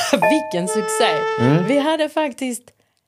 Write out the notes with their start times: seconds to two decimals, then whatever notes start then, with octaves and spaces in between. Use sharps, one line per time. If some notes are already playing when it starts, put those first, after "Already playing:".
0.22 D#5 A5
0.66 A4